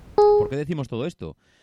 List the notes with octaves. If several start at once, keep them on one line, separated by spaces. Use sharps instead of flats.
G#4